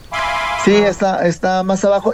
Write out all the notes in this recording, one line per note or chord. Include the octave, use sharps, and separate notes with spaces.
E5 F5 G#5 B5 C6 D6
E3 F#3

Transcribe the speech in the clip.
Sí, está, está más abajo.